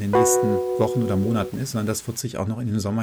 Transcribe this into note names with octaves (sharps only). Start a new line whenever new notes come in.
F#4 B4